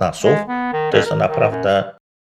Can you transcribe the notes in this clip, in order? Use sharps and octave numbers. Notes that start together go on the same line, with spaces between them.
G#3
B3
D#3
F2
A#4
D#3
F#2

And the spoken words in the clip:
NASów, to jest to naprawdę